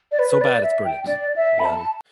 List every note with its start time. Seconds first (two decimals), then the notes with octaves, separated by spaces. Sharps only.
0.12 D5
0.19 B4
0.31 B4
0.41 D5
0.63 E5
0.84 G5
1.07 D5
1.36 E5
1.59 B5
1.65 A5